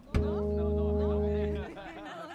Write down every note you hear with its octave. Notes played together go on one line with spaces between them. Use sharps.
D#2 G#3